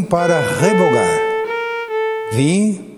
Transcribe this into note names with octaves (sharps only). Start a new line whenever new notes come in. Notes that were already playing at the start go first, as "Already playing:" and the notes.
B4
A4
A#4
A4